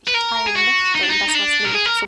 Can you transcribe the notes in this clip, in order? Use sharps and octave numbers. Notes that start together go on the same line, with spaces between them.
B4
A#4
G#4
F#4
D#4
D4
D#4
D#4
D4
A#4
G#4
A#4